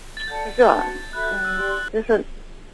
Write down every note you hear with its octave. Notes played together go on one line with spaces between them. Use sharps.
A6
A4 D5 F#5 A5 G6
F#4 C5 F#5 A5
F#4 A4 E5 B5 F#6
G6
F#6
E6
G4 D5 G5 C6 F#6